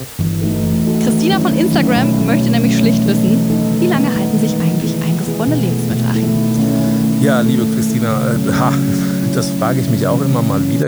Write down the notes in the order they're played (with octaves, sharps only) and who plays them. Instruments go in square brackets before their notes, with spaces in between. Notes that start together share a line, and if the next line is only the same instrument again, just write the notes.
[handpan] E3
A3 D#4 F#4 A4
E3
A3 D#4 F#4 A4
D#3
F#3 A3 C#4 E4
D#3
F#3 A3 C#4 E4
B2
F#3 A3 C#4
B2
F#3 A3 C#4
E3
A3 D#4 A4
E3
A3 D#4 A4
D#3
G#3 B3
D#3
G#3 B3
E3
B3 E4 G#4
E3
B3 E4 G#4
B2
A3 E4 A4
B2
A3 E4 A4
D#3
A3 C#4 E4
D#3
A3 C#4 E4
A3
E4 A4
A3
E4 A4
C#3
F#3 C#4
C#3
F#3 C#4
F#3
C#4 E4
F#3
C#4 E4
C#3
E3 G#3 C#4
C#3
E3 G#3 C#4